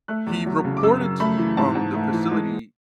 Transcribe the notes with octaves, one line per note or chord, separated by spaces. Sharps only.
A3 F#6
E2
F#3
C#3
D6
F#2 E6
F#2
A3 B5
E3
G#2 A5
G#2
A3
E3
G#3